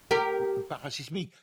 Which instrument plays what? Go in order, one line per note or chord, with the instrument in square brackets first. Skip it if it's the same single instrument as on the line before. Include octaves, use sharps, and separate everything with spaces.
[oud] G4 A#4